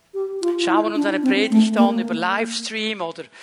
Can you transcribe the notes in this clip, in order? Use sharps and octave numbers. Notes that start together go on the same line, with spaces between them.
G4
F4
F4
E4
D4
C4
A3
A#3